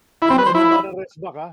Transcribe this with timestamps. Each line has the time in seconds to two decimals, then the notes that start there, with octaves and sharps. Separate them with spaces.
0.22 E4
0.30 C4
0.38 B4
0.46 C5
0.55 E4